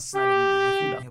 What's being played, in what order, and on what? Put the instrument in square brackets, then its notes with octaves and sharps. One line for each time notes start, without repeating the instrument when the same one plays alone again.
[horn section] G4